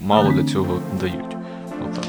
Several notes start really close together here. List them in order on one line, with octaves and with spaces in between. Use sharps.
A3 E3 D3 C4 D4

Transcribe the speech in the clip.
мало для цього дають.